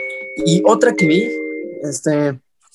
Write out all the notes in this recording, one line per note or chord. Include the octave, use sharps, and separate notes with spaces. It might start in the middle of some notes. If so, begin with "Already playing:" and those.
Already playing: G4 C5 C#7
D#4 G#4 C#5
D#4 G4 A#4 C#5 C7
F4 C5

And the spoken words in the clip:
Y otra que vi, este,